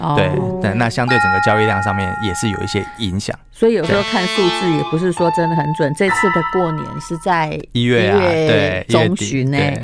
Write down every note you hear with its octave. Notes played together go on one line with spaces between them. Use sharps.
F#3
G#5 F6 A#6 D#7
A3
F4 G#5 D6
A5
A#5 B5 E6 A6 B6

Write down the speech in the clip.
对，对，那相对整个交易量上面也是有一些影响。所以有时候看数字也不是说真的很准。这次的过年是在一月啊，对，中旬呢，